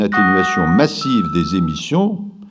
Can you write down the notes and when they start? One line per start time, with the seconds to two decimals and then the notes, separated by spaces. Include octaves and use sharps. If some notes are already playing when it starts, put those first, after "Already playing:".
0.12 F#5 C#6 D#6 F#6 A#6
1.01 E6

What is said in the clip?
atténuation massive des émissions,